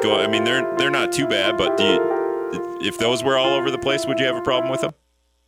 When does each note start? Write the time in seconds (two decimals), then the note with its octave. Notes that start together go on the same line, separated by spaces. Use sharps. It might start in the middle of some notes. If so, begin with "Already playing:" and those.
Already playing: G4 A4 A#4 C5
0.11 E4 G4
0.33 F4
0.55 E4
0.77 F4
0.99 F4
1.21 E4
1.44 F4
1.66 E4 G4
1.78 A#4
1.88 F4 A4
2.10 G4 A#4
2.55 F4
2.99 E4
3.44 F4
3.66 F4
3.88 E4
4.10 E4
4.33 F4
4.55 E4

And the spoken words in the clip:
Going, I mean, they're they're not too bad, but do you, if those were all over the place, would you have a problem with them?